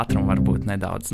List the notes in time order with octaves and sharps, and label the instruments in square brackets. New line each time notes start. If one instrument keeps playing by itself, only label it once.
[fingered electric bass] D1 C2 C3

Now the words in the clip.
ātrumu varbūt nedaudz,